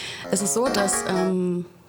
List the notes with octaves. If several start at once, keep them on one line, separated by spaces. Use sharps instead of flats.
F2
C#3
F2 G#2 A#3 F#4 G5 A5
B3 C#4 F#4 G4 C5
A#3 G4 G#4 A#4 C#5
E3 A#4 G#5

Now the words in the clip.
Es ist so, dass ähm,